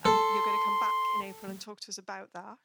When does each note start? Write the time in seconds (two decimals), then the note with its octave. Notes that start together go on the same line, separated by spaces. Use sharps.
0.05 A4 C6